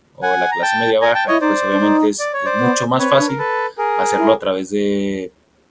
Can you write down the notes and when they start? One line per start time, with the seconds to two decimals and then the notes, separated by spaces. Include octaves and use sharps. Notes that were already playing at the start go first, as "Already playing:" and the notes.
0.23 F#5 G#5
0.52 A#5
0.62 G5 A5
1.02 G#5 A#5
1.15 G5 A5
1.28 E4 C#5 D#5
1.41 D#4 C5 D5
1.72 D4
1.80 D#4
2.19 D5
2.33 C#5
2.45 C5 D5
2.59 B3
2.99 C4 B4 C#5
3.19 D4
3.28 A#4
3.39 A4 B4
3.78 G#4 A#4
4.17 E4